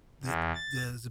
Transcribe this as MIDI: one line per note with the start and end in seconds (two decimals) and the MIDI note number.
0.23 0.52 40
0.55 0.83 93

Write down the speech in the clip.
de, de, de,